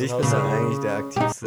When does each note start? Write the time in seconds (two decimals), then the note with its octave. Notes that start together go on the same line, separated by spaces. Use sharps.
0.23 C#3
1.16 D#4 G4